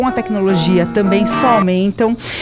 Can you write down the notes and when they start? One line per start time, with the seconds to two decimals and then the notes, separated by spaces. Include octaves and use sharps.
0.08 F#4
0.49 E3 A#3
1.04 A#3 E4 E6
1.30 D#3 G3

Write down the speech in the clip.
com a tecnologia também só aumentam.